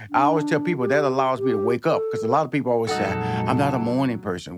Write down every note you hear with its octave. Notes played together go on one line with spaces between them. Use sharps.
D4
G4
G4
A4
F2 A#2 C#3 F#3 G#3 D#4 F#4 A4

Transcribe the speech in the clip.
I always tell people that allows me to wake up because a lot of people always say I'm not a morning person.